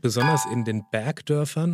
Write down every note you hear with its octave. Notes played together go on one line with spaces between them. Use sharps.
G5 A5 B5 D6 F#6 G#6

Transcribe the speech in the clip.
besonders in den Bergdörfern.